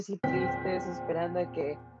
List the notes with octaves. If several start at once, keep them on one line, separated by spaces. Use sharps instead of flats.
E2 A#2 C4 G5 B6